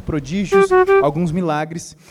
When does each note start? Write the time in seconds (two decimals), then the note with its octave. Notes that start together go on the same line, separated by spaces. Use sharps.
0.52 G4
0.70 F#4
0.87 G4